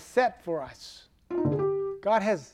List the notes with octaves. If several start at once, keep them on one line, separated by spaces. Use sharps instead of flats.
F4
D#4
D3
G#4
G4